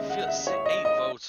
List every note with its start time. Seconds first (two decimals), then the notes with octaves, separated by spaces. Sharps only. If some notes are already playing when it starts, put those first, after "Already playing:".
Already playing: D#2 C#3 G#3 D#5 E5
0.10 F#5
0.28 E5
0.47 C#5
0.66 D#5
0.85 D#5